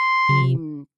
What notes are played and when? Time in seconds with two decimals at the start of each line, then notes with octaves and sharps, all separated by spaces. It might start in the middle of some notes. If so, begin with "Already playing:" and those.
Already playing: C6
0.29 C#3
0.42 C3